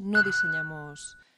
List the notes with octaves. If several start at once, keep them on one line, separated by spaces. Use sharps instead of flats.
F#6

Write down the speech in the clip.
no diseñamos